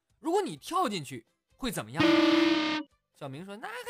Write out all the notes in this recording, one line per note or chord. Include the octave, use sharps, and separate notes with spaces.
D#4 E4 D5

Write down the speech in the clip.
如果你跳进去，会怎么样呢？”小明说：“那还